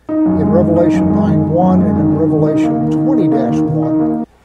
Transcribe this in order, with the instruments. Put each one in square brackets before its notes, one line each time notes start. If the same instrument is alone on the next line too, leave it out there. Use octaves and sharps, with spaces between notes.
[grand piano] D#4
F#2
G#3
D#3
D#4
F#2
G#3
D#3
D#4
F#2
G#3
D#3
D#3
D#3
D#4
A#3
D#3
D#3
D#4
A#3
D#3
D#3
D#4
A#3